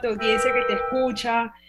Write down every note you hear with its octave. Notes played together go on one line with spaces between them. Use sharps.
A#4 B4 E5 G5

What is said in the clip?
tu audiencia que te escucha